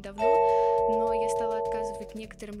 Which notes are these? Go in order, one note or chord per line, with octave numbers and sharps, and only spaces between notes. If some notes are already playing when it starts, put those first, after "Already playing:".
A#4 C#5 E5 A5